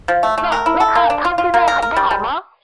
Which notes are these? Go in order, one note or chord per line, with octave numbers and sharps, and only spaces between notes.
F3
A3
A3
A#4
E4
A4
A#3
D4
F4
F4
A#3
A#4
A#4
G3
G3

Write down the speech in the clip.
那那他他现在很不好吗？